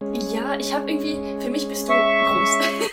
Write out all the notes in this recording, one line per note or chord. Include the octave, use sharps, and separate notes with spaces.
G#3 C#4
E5 C#6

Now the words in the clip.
Ja, ich habe irgendwie, für mich bist du groß.